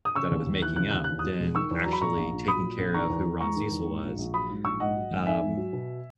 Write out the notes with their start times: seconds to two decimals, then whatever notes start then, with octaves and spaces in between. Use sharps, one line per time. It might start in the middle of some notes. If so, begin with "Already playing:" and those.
0.05 D#6
0.15 C#3 C#6 E6
0.31 D#2
0.47 D#2
0.62 E3 F#6
0.76 C#3 F#6
0.91 F#6
0.94 D#2
1.04 F#6
1.09 E2
1.19 D#6 F#6
1.25 F#3
1.40 E1
1.55 D#3 C#6 E6
1.71 E2
1.84 F#3 A#5
1.93 B5
2.01 A#2 A#5 C#6
2.17 A#1
2.32 A#1
2.48 F#3 B5 D#6
2.64 A#2
2.79 A#1
2.94 D#3 A#5 C#6
3.09 E2
3.25 E2
3.40 G#3 A#5 C#6
3.56 D#3
3.71 E2
3.87 G#2
4.03 A#1
4.18 A#1
4.33 F#3 B5 D#6
4.49 G#2
4.65 A#1 C#6 E6
4.80 G#2 D#5 F#5
4.96 F#3
5.11 G#1
5.26 D#3 E5 G#5
5.42 G#2
5.57 F#3
5.73 B2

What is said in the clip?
that I was making up than actually taking care of who Ron Cecil was. Um,